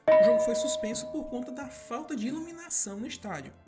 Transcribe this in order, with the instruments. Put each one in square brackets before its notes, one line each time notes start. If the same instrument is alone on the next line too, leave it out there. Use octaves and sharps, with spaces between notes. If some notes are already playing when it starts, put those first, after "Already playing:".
[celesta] D#5 B5